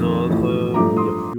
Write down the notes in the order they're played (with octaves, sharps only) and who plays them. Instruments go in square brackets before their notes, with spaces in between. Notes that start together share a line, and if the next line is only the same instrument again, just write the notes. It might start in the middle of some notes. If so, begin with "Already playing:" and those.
Already playing: [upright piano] F2 D#3 A3
A1 A2 F3 A3
G2 F3 A3 D4 A#5 D6
C6 D#6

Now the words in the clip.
autres, euh, où il n'y a plus